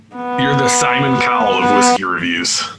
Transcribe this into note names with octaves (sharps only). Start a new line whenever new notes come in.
B3
B3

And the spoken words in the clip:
You're the Simon Cowell of whiskey reviews.